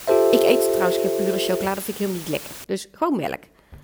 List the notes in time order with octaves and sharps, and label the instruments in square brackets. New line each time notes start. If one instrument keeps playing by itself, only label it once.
[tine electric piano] F4 G4 A4 C5 E5